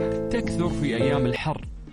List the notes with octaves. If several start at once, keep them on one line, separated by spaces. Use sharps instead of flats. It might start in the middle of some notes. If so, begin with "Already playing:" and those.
Already playing: A2 E3 A4 C5
A2 E3
B2 A4 C5